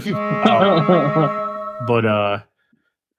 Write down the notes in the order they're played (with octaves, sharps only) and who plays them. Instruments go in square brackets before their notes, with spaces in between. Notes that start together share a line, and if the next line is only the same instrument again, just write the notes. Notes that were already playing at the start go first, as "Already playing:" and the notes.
[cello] G#3 [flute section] D#5 C#6 E6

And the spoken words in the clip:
Uh, but uh